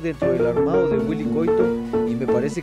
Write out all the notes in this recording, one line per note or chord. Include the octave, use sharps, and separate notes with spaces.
F3 D5
A#4
C#3 A4
A#4
A3
A#2
A4
A#2 A#4
A#2 A4
A3 A4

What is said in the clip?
dentro del armado de Willy Coito y me parece